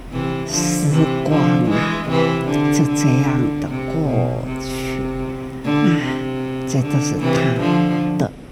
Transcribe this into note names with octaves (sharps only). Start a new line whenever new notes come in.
C3 E3
D3 F3
C3 E3
D3 F3
E3 G#3
C3 E3
D3
D3
C3
B2
C3
D3
C3
D3
C3 E3
D3 F3